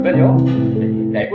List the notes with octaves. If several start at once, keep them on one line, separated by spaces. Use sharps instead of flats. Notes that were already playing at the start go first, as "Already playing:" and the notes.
Already playing: G3 C4 E4
C3
E3
A2
A3
A2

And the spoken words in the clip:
kan yo. Nah itu